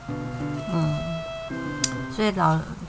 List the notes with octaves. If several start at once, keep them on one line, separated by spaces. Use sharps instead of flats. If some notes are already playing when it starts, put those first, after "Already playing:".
Already playing: F5
B2 D3
B2
B2 D3
E5
C3 E3 C5
B2 D3
C3
B2
C3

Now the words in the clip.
嗯。所以老